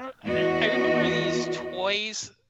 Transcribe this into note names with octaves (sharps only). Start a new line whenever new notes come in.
E2 F#4 D#5